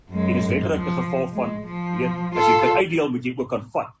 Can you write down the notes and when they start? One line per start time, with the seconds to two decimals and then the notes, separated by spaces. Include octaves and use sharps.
0.10 F#2 G#3
0.75 F3
1.32 G#3
1.66 F3
2.35 F4 A4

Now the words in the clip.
en is letterlik 'n geval van weet as jy kan uitdeel moet jy ook kan vat.